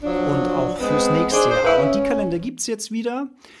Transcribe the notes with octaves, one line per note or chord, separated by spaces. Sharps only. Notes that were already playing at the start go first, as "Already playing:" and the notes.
F3 F#3 D4
G#3 B3 C4 B4
D4 D#4 G#4 C5
C5
E4 G#4 B4 F5
C#4